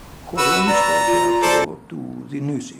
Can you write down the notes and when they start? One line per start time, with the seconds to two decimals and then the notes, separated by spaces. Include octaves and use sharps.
0.38 F#4 B4 E6
0.68 D5 A#5
1.06 F4
1.42 A4 C5 D5